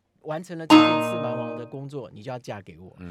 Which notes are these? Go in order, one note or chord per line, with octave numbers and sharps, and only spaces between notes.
A#2 D#4 A#5